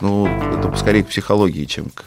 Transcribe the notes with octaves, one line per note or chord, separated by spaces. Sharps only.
G1 E4
D3
G1
G1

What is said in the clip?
Ну, это скорее к психологии, чем к...